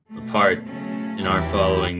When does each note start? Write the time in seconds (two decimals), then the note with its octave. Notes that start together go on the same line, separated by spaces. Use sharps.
0.10 B2 A3
0.65 C#3 F#3 A3 C#4
1.20 E2 C#3 E3 G3 E4 G4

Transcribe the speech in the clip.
a part in our following